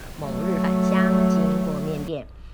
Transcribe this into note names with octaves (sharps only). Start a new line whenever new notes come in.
F#3 A3